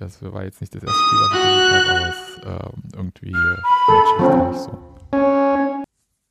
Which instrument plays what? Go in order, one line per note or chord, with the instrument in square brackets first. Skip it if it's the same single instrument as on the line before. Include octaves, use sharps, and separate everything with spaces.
[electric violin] D#6
F#4 F#6
[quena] F6
B5
[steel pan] A4
F3 C4 C#4
[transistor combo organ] C#4